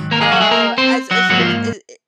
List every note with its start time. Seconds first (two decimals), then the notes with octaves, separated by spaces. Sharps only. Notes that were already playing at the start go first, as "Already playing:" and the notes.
Already playing: G#2 D#3 F#3
0.11 A#3 A#4
0.21 G#3 G#4
0.32 F#3 F#4
0.41 G#3 G#4
0.51 A#3 A#4
0.78 C4 C5
1.11 F#3 F#4
1.29 G#2 F3 F#3 A#3 F#4
1.40 F3 F4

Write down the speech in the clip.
uh, as as what uh,